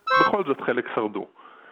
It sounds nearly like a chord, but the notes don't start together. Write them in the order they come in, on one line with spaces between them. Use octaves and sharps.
E6 C5 C#6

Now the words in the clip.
בכל זאת חלק שרדו.